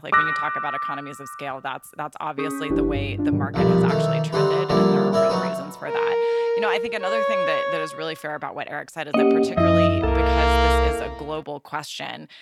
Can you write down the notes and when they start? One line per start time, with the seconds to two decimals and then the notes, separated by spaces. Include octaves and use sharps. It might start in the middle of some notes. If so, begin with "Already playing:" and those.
0.12 D6 E6 F#6 A#6
2.38 C#4 G#4 C#6 D#6 G6 B6
2.70 G1 F3 D4 E4 G4 B4
2.95 G2
3.18 D4 F4
3.32 G#2 B2 D#3 F#3 G3
3.54 B1 F2 A#2 G3
3.89 D#3 E3 A4
4.33 D3 C4 D#4 G4 B4
4.69 D3 F3 G3 A#3 D4 E4
5.13 E4 A#4 D5 E5
5.29 F#3 C#4 D#4 B4
5.87 A#4
7.02 C#5
9.14 A#3 C#4 G4 D#5 F#5
9.57 F#2 F3 E4 D#5 E5
10.03 C2 A#3 A4 A#4